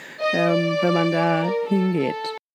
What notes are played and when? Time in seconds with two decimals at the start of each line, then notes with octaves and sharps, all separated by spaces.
0.22 D#5
0.52 D5
1.40 A#4
1.69 A4
1.99 A4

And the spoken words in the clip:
ähm, wenn man da hingeht.